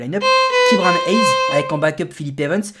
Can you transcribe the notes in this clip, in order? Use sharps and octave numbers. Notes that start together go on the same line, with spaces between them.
C5
B4
C5
C5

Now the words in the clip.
line-up. Kibran Hayes, avec en backup Philippe Evans.